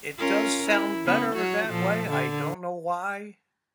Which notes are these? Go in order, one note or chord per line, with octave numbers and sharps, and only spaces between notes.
C#4 F4 A#4
E4
C#3 B3
F#3 F#4 C#5
A#2 F3 A4
D3